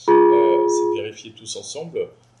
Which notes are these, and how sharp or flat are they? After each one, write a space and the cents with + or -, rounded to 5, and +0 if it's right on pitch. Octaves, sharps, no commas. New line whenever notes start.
F4 +0 G#4 +0 B5 -45